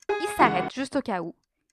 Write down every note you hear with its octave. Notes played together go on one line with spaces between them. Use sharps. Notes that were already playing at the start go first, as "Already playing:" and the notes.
G#4 G#5
D#2 C#3 E3 G#3 F#4 F#5